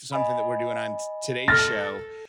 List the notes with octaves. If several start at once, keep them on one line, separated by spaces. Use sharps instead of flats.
D#5 G#5 B5
A4 F6 A6 A#6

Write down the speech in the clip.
something that we're doing on t- today's show